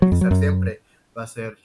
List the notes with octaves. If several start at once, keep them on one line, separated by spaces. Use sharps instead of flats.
F#3
F2
F#3
F#2